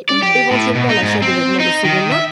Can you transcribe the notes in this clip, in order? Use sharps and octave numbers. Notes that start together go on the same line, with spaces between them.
D5
G4
A2
B2
D#4
G#2
C4
D#4
D#3
E5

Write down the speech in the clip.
ou éventuellement l'achat de vêtements de seconde main.